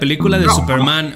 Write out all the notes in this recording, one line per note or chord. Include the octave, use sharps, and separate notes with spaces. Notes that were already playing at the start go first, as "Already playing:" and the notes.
E2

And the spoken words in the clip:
película de Superman,